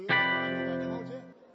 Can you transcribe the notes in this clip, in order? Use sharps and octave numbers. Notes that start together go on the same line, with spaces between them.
F2 C3 G4 B4 D5 B5